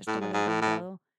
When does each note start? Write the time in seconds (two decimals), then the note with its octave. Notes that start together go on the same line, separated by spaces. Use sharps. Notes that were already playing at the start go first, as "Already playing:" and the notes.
0.07 A2
0.21 G#2
0.34 G#2
0.48 A2
0.61 A2